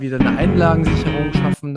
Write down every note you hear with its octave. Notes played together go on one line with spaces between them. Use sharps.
G3 A#3 C#4
F#1
G#1 E2 B2
D#3
C#3 F#3